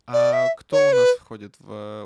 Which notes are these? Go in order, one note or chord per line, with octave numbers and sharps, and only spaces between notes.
D5
E5
C#5
B4